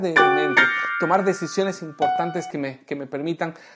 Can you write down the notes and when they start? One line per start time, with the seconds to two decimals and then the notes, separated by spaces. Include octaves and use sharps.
0.16 F#4 G5 D6 F#6 A6 D7
0.57 F6 G6 A6 A#6 C7 C#7
2.02 F#5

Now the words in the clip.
de, de mente, tomar decisiones importantes que me, que me permitan